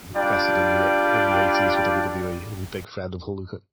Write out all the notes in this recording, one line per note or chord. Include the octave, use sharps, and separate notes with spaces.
G3 D4 F4 D5 G5